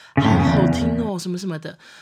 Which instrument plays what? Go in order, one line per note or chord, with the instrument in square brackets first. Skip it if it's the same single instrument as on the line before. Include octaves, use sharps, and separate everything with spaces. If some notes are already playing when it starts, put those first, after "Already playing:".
[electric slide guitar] C#3
A2
F2
C#3
E2